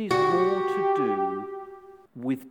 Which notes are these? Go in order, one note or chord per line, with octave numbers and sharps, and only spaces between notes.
F#4 G4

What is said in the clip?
is more to do with